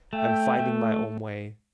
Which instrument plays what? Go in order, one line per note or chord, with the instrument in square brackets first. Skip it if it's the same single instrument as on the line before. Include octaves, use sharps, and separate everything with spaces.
[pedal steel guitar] A3 [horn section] E5 G5
[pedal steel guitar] A3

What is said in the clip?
I'm finding my own way